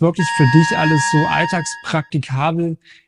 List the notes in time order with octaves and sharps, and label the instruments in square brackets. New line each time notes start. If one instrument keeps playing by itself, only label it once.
[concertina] A#5 [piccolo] G#6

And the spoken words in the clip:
wirklich für dich alles so alltagspraktikabel?